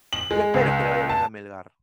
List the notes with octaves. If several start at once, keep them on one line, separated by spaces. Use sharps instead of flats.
F#7
G#3
C#2
A5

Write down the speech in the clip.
yo espero que le vaya bien a Melgar.